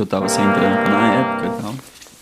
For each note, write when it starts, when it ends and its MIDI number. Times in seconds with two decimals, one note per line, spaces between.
0.21 1.56 43
0.21 1.56 48
0.21 1.56 58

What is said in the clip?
eu tava sem trampo na época e tal.